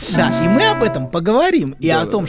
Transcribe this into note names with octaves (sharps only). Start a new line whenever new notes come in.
C3 A#3 C#4 E4 C#5 E5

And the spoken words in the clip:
И- да, и мы об этом поговорим, и Да, о да, том, да.